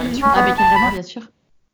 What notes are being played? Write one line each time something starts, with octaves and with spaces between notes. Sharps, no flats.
C#4
B3
A5
B5